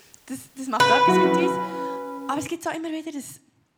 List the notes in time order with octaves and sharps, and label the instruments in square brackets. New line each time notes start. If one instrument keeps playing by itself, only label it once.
[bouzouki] B4 [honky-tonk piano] B5
[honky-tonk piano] F#3 E4 F#4
C#4